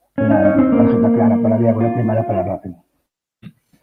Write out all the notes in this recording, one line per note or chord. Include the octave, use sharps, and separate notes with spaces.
C#4
D#4
C#4
C4
A#3
F4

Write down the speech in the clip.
Y nada, tarjeta clara para Diego, la primera para Racing.